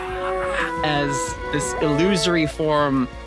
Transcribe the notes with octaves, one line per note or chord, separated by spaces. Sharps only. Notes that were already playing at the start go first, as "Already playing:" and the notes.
Already playing: F#4
C#5
E4 B4
B4
F#4 B4
G#4
F#4
F#5
A4 E5